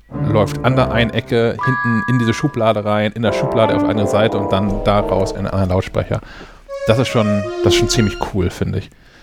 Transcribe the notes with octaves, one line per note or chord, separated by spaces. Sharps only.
C#2 D3
C2 C3
B5 D6 G#6
F3 G3 A3 E4 C5
D4
C3 F3 G3 A3 B3 C4
D3 E3 G3 G#3 A#3 E4
E2 D#3
A2 D#3 F#3 A3
C#5
D#5
F4
F6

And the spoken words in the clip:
läuft an der einen Ecke hinten in diese Schublade rein, in der Schublade auf eine Seite und dann da raus in einen Lautsprecher. Das ist schon, das ist schon ziemlich cool, finde ich.